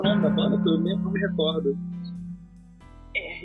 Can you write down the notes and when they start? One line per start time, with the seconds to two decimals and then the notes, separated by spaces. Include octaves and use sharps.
0.04 F3 G#3